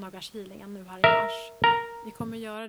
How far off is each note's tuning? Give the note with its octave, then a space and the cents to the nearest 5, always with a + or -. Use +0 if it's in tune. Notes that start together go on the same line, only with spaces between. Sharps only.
A#4 +0 E5 +0
A#4 +0 A#5 +0